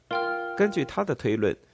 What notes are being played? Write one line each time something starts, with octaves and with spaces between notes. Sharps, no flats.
F4 A#4 G5 F6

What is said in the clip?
根据他的推论，